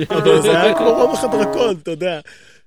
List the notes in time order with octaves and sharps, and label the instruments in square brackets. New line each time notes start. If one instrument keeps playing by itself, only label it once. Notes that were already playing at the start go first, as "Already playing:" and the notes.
[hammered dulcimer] G#3
F#3
E3
D#3
D#3
C#3